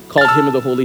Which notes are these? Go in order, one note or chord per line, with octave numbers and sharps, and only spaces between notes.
A5 E6 F6 A6